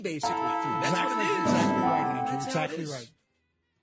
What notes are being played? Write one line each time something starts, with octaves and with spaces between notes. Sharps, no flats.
E4 A4 F5 A#5
G#2 D3 B3 D#4 D5 E5
G3 C4
F#5 G5 D6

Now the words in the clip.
basically through. That's exactly, what it is. Exactly right, Andrew. That's how it exactly right.